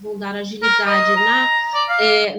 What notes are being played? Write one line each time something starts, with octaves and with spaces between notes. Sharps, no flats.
A#4
D#5
A#5
D5
F5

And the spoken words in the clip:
vão dar agilidade na, é,